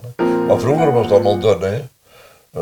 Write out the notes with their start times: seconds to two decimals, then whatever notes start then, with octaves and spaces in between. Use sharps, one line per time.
0.19 A#2 F3 C4 A#4
0.78 F#5